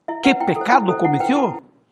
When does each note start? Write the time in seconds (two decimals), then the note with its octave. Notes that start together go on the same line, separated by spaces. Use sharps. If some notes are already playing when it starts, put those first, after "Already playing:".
0.08 E4 E5
0.25 B4 F#5
0.40 E4 G5
0.56 A4
0.61 C5
0.73 E4
0.89 A4 C5
1.04 E4 F#5
1.20 B4 G5
1.35 E4 A5